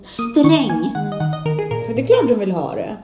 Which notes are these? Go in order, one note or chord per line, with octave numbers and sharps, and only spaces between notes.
A#3 D#6
D#3 C#6
A#3 G#5
D#3 F#5
D#5
D#3 F#5
D#5
D#3 A#4
G#4
A#2 A#4
A#2
A#4